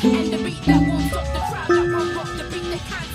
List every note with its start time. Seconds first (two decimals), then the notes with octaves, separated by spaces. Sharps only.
0.03 G#3 B3 C4 A4
0.66 C2 E3 C#4 D4 G5 B6
1.12 C#2 C#5 D#6
1.42 F#5 G#5
1.69 F4 D#6 E6 G6 A6